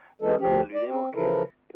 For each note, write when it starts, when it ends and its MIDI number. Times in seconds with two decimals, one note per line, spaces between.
0.22 0.35 52
0.22 0.35 56
0.22 0.35 69
0.41 0.61 38
0.41 0.61 53
0.41 0.61 67
0.74 0.84 74
0.88 1.09 60
1.15 1.43 49
1.15 1.43 52
1.15 1.43 53
1.15 1.43 64
1.15 1.43 69
1.15 1.43 70